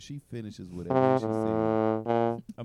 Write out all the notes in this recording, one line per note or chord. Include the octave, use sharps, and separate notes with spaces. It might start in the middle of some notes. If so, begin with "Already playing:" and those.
C3
A2
A#2